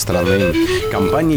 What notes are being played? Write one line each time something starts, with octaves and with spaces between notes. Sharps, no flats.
C5
B4
C5
E4
F#4
A4
A4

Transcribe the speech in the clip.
страны. Компания